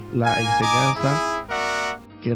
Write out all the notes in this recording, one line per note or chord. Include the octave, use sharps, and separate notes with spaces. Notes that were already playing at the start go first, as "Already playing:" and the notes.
A#3 G#5
D#5 G#5 A#5 D6
E4 G#4
F#4 A#4 D5 E5 F#5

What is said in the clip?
la enseñanza que